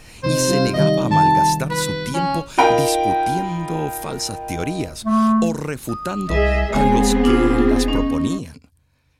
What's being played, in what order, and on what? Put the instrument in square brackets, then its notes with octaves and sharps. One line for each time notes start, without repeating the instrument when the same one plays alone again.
[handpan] C3 F3 D#4 [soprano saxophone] C5
[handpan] G3 F4
[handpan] D#3 F3 G3 [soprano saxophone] D#5
[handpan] D#3 [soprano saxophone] A5
[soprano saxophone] B4
C#4
[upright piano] D#4 F4 A#4 G5 B5
[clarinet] A3
[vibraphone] D#6
[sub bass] C2 [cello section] G#4 D#5 E5
[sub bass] E1 [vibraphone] G#3 C#5 G#5 [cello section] B3 C4 G#4
[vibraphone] D4 F4 C5
[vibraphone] C#4 [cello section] D#4